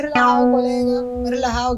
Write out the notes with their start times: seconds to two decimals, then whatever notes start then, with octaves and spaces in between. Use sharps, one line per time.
0.15 B3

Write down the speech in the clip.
he relajado, colega, me he relajado